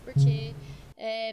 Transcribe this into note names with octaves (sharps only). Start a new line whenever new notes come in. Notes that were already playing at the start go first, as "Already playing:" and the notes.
C#3